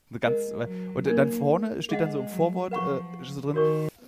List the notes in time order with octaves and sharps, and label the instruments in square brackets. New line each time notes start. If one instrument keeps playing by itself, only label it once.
[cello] G#3 [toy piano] A#4 D#5 A#5
[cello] F#3
[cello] A#3 [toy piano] D#4 A#4 C#5 G#5
[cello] G#3 [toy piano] G#4 D#5 F#5
[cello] F#3
[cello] F3 [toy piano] B4 F#5 A#5 C#6
[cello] D#3 [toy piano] F#4 A#4 C#5 G#5 C#6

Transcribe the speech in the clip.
ganz, ganz, und dann vorne steht dann so im Vorwort, äh, so drin,